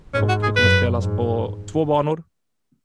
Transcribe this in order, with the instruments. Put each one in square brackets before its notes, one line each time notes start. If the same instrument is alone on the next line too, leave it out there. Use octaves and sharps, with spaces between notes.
[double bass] G#2 [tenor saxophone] C#4
[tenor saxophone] F#4
G#4
[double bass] F#2 [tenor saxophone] B4
[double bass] G#2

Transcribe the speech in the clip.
och det kommer spelas på två banor.